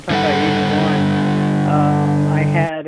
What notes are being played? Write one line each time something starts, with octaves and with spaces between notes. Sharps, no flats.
D3 G3 A4 F#5